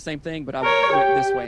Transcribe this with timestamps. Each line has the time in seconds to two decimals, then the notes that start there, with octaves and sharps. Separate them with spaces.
0.63 A#4 C#5
0.93 G4 G5